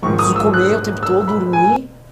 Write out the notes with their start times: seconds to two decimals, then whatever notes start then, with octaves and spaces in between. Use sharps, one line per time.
0.03 A#1 G#2 D#3 C#6
0.19 D#6
0.36 E6
0.54 F#6
1.03 E6
1.28 B5
1.53 G#5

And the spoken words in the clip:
Eu preciso comer o tempo todo, dormir